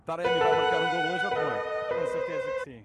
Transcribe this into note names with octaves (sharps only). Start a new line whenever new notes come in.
B4 F#5
A4
B4
B4
A4 D#5
B4 C5